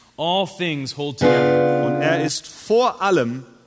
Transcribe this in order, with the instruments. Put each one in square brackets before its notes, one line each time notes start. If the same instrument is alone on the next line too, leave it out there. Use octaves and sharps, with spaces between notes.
[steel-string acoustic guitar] C#3 B3 D4 F4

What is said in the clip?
all things hold together. Und er ist vor allem